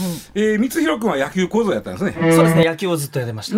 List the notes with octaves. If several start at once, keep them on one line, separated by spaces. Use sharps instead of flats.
E3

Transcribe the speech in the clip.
えー光弘君は野球講座やったんですね。そうですね野球をずっとやってました。